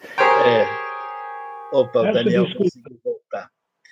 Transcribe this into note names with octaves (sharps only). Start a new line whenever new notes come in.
G4 G#4 A#4 C5 C#5 G5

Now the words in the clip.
É. Opa, o Daniel conseguiu voltar.